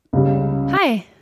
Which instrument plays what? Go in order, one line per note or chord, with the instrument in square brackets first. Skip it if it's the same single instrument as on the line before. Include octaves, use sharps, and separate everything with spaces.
[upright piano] C#2 C#3 G3